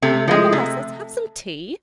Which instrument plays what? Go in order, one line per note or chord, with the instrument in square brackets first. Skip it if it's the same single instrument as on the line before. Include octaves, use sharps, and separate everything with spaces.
[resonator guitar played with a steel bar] C3 A3
F3 G#3
C3